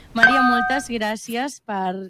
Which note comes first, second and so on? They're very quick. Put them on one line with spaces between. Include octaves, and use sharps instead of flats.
G6 F#5 D#6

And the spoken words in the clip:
Maria, moltes gràcies per